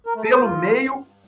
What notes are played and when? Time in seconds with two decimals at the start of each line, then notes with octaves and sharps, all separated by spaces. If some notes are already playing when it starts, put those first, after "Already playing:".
0.06 A#4
0.15 A3
0.24 A4
0.34 C5
0.43 F4